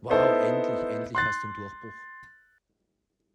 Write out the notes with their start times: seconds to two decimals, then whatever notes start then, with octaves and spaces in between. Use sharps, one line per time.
0.10 B3 D#4 E4 A4 C5
1.15 C6 F#6 A6